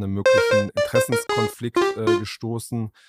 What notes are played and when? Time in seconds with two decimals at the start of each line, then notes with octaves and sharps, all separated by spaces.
0.26 C5
0.38 A#4
0.50 C5
0.77 D5
0.95 C5
1.12 A#4
1.29 G#4
1.76 F4
1.81 G4
2.07 F4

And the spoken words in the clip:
einen möglichen Interessenskonflikt äh, gestoßen.